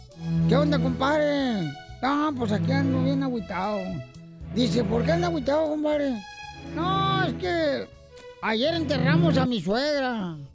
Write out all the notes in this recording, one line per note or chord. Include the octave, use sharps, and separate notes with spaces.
E2 E3 G#5
F#5
F#5
G#2 E3
B4
E5
E2 C#3 E3
F#5
G#5
E2 C#3 E3
C#5
B4
F#2 C#3 E3 B4
B4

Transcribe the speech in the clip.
¿qué onda, compadre? Ah, pues aquí ando bien agüitado. Dice, ¿por qué anda agüitado, compadre? No, es que ayer enterramos a mi suegra.